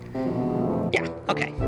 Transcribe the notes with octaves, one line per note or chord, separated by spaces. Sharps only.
C3
B2 D3 F3
E3 G#3
F3 A3